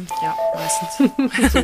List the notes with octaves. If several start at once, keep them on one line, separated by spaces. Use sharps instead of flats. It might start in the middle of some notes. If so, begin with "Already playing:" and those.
A5
G5
E5
D5
A5